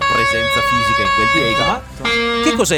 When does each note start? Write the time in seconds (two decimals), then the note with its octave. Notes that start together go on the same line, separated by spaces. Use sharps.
0.02 C#5
1.05 C#5
2.05 A#3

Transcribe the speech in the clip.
presenza fisica in quel di EICMA. Che cos'è